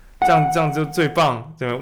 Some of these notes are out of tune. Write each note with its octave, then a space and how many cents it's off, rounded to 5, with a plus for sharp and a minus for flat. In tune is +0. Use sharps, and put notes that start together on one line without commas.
F#5 -15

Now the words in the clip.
这样这样就最棒，对吗？